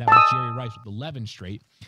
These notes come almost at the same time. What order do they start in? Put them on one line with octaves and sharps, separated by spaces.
A5 E6 D#6